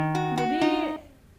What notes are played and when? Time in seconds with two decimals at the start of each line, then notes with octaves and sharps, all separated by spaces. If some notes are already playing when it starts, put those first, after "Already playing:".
Already playing: D#3
0.15 F#4
0.38 F#4
0.61 D#4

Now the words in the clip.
Jadi